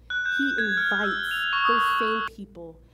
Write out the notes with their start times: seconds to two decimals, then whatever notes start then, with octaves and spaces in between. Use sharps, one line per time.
0.10 F#6
0.25 G6
0.43 G6
0.58 G#6
0.77 F6
1.03 E6
1.31 F7
1.53 C#6
1.65 D#6
1.94 G6